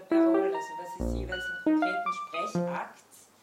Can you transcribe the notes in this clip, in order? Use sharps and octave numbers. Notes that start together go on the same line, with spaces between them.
E4
G4
A#5
A#1
F#6
D#4
F5
D6
D#6
F3